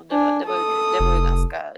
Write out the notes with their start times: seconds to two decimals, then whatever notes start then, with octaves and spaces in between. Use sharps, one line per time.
0.11 D4 G#5
0.44 A4 D#6
1.00 F1